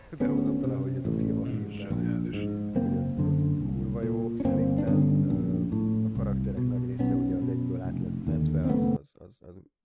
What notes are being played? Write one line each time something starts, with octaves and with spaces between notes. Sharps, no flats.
D2 B3 C#4
C3
A1
G#2
A#1
G#2
F#1 A#3 C4
F#2 D3
C2
A#2
C#4
G1 A#3 C4
D4
G2 D3 B3 C#4
A#1
A2
C2
B2
B1 B3 C#4
B2
F1
D#2 D3
C4
F#1 A3 B3